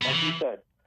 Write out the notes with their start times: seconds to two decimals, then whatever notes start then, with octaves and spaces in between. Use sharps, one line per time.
0.02 B3
0.07 C#3
0.12 E3